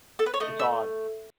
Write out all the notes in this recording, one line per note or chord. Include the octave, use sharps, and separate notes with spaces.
A4
B4
C#5
A3 D#5
E5